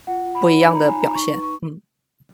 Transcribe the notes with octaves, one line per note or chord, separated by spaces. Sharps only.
F4 F#5
F4
B5
C#5
D#4 B5
D#4 A#5
G#5
D#4 A#5
D#4 C#6
B4
C#6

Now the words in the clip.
不一样的表现。嗯，